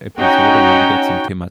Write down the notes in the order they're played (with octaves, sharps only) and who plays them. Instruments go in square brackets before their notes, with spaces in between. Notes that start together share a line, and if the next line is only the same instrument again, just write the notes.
[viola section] C#4 D#4 F#4 G5